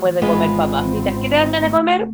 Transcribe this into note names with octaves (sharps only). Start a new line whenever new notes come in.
G#1 G#3 B3 C4 F4